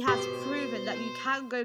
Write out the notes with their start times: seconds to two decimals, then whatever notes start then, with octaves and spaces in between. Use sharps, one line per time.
0.08 B2 G4 C5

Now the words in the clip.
has proven that you can go